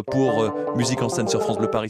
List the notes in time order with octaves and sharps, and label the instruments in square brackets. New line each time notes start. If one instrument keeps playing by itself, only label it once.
[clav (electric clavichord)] C3 [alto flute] D5
[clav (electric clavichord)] D3 [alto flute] D5
[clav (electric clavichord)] D3 [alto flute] B4
[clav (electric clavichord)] D3
C3
C3
F3
[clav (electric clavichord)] G3 [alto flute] A#4
[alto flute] A4
[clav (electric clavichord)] G#3 [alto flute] G#4
[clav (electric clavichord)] G3 [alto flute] A4